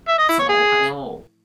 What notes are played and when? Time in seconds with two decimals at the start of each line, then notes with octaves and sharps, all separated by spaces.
0.09 E5
0.19 D#5
0.29 E4
0.39 C#5
0.49 G#4